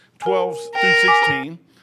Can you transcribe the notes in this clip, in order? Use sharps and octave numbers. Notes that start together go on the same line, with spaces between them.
A#4 G#5
A#4 G5
G#5 D6 B6